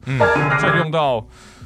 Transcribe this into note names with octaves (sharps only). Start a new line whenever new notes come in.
A#4 D5 A5 A#5 F6 G#6
F1 D3 D#7
D6 F6 F#6 A#6 C7
G2 D3 F6 G#6